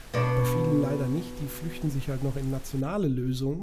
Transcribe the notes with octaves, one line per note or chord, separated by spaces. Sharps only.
B2 D4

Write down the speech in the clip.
Bei vielen leider nicht, die flüchten sich halt noch in nationale Lösungen.